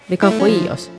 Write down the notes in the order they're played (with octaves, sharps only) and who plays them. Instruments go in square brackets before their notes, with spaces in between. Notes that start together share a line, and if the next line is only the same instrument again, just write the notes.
[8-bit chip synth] E4
A3
C#4
F3